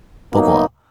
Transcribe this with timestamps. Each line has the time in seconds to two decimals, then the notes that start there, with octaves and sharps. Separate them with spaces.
0.33 B2 F#3 A#3 D#4